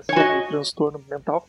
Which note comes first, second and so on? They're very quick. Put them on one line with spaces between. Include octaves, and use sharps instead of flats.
C#5 G#5 F#4 D#5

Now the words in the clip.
Sobre transtorno mental.